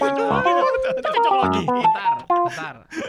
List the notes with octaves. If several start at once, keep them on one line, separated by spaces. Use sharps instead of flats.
C#4
C#2
F4
C5
D#5
A#4
G4
F#2
B3
A5
A#5
F4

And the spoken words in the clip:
cocok lagi tuh. Itu cocok lagi. Bentar, bentar.